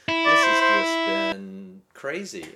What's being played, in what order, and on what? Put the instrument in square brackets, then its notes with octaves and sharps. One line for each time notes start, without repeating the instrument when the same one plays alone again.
[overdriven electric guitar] E4
[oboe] D5
C5
C5